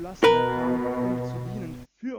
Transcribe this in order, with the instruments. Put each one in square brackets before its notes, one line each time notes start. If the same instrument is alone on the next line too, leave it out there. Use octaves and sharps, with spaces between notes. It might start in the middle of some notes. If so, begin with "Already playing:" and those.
[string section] B2 [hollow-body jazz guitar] A#4 B4